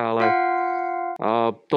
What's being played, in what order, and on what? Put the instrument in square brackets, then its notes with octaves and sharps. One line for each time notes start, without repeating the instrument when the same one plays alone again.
[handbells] F4 F5 F#5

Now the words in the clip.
ale to